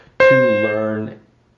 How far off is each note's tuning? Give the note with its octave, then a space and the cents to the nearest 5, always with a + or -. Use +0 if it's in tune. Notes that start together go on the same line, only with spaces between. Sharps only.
C5 +10